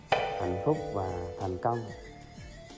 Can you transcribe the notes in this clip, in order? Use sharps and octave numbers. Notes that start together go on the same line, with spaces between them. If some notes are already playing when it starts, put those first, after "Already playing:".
A4 B4 D5 D#5 F5 G5